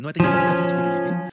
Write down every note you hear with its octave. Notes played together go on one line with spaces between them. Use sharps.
F3 C#4